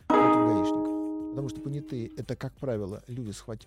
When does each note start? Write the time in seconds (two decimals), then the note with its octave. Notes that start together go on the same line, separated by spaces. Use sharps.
0.10 D#4 G#4